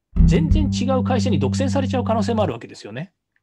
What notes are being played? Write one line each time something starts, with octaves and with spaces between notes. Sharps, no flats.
G2 E3
G2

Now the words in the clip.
全然違う会社に独占されちゃう可能性もあるわけですよね。